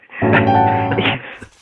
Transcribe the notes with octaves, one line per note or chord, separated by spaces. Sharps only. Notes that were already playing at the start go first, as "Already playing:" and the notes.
A1 G2 F#3 A3 C#4
G5
F#5 A5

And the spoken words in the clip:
ich,